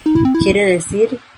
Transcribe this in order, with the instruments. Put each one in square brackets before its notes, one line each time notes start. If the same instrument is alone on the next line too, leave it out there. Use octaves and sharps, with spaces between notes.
[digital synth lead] D#4
E4
C4
E4